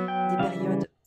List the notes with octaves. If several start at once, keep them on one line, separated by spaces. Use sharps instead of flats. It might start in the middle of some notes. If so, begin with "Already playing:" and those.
Already playing: F#3 B3
G5
C#3 E3 G3 F5
E5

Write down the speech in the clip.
des périodes